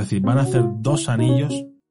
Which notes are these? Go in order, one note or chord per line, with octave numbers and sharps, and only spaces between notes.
C4
C#4
F#4
F4
E4
D#4
C#4
C#4